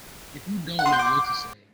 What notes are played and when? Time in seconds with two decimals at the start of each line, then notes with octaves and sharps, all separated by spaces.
0.79 F#5
0.86 C6
0.92 G6
0.99 D6